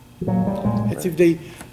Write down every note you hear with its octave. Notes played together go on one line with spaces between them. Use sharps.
F3
A#2 F#3
A#2 G3
A#2 G#3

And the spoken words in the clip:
It's if they